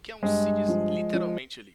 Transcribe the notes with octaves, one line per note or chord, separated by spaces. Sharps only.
G2 G#3
F3
F3